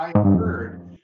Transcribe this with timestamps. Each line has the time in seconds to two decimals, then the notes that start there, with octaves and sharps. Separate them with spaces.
0.15 G#2
0.25 G2
0.34 F2